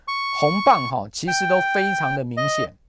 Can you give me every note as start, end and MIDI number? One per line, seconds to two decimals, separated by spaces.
0.08 0.89 85
1.28 2.16 79
2.37 2.64 75